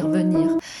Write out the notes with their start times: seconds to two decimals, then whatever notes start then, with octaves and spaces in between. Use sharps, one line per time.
0.01 D#4
0.34 E4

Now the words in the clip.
revenir.